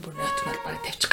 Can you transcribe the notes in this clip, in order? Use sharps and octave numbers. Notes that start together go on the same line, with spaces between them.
C#5
A#4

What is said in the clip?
бүр нойтнол баг тавьчих